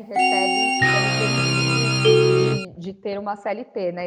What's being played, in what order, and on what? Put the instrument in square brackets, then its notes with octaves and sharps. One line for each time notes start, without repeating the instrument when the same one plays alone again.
[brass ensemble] C4 F#4 G5 [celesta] F#5 [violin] C#7 F7
[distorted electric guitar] C2 [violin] F6 D#7 [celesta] A#6
[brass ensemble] A1 E3
[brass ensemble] F#4 [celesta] A4 G7